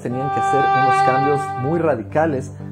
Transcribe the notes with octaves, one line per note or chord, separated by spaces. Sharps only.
G4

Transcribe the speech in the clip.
tenían que hacer unos cambios muy radicales